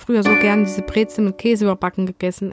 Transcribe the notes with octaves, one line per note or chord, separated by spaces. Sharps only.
D4 F#4 D5